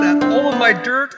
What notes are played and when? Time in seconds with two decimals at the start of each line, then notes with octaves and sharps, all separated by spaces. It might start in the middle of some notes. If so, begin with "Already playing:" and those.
Already playing: D4 E4
0.21 C4
0.52 B3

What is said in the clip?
that all of my dirt